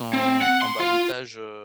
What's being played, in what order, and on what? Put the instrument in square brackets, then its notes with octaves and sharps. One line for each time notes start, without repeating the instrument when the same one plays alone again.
[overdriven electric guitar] C4
F#5
C6
F4